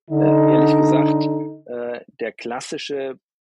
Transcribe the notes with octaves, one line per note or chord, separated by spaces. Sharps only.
D3 D#4